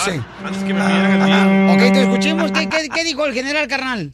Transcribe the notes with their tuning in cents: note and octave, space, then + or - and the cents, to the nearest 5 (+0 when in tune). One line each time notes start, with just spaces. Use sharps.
G3 -20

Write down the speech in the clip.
sé. Antes que me pidieran el diezmo. Ok, entonces escuchemos qué, qué, qué dijo el general, carnal.